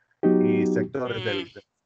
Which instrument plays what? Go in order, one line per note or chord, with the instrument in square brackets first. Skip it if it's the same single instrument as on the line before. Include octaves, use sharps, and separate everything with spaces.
[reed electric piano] F#3 B3 D#4 F#4 G4